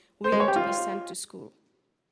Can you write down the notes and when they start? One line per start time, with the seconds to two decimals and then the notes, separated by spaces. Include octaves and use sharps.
0.24 C5
0.32 G#3
0.40 C#5
0.48 G4
0.56 F4